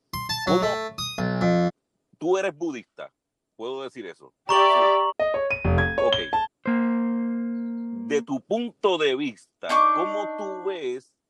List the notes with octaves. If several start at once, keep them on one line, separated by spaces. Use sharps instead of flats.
C6
A5
F#3
A3
D#6
B1
F2
G4 D5 E5 A#5 C#6 F#7
D#5
C#5
D#7
F1
G#6
C#5
G7
A5
A#3 C5
D4 D#4 C#6 D6